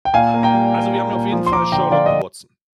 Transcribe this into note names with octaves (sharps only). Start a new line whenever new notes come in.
G5
A#2 F5 G#5
A#3
G5 A#5
G3
A#3
A#3
A#2
F3
C6
F3 A#5 D6
D3 G5 A#5
D3 D5 F5
D#5